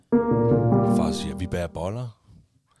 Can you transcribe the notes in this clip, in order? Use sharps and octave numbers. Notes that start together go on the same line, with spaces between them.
A#3
A#2
A#2
G3